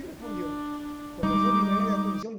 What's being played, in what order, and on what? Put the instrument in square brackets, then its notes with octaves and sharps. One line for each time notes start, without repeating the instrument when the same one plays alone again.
[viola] D4
[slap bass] G3 G#3 [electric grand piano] D#4 [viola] D6